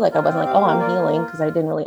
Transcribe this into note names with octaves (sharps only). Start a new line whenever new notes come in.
F4 A#4
C5
C4
D5
G4 F5
F5
A#3
F5
F4 D5
A#3
F4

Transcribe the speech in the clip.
Like I wasn't like, oh, I'm healing because I didn't really